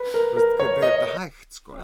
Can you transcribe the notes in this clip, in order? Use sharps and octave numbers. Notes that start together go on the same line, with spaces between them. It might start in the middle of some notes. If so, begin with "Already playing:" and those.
Already playing: B4
A#4
A#4
C#5
D#5